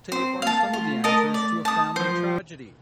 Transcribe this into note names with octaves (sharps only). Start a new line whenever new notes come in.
C4 C5
A#3 F5 A5
A3 F4
A#4 D#5 A5
D5
A5 D#6
F3 C5